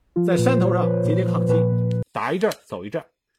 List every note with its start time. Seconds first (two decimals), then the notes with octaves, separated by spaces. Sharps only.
0.16 F3 F4
0.32 B4
0.39 A#2
0.50 C5
0.61 A#2
0.66 C#5
0.82 F3 B4
1.05 A#2
1.27 F3
1.49 A#2 B4
1.72 A#2